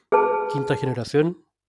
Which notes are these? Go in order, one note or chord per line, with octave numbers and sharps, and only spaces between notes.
G#4 B4 A5